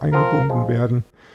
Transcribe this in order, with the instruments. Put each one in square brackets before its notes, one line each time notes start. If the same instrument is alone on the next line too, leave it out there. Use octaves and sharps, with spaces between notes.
[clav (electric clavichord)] F3 C4 F4 C5 [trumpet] A#4
[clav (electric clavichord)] F3 G#3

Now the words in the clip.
eingebunden werden?